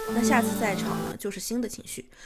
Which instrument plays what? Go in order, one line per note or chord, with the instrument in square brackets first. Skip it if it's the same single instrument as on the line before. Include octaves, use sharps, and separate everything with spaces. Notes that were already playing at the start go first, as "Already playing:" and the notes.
Already playing: [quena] A4
[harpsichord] A2
G3
D4
A1
[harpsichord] E3 [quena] G4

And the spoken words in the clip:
那下次再吵呢，就是新的情绪，